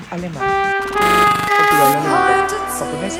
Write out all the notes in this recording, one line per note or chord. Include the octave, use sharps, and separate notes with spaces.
G4
G#4
G#4
G4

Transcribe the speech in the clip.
alemán. Porque yo hablo alemán. Japonés,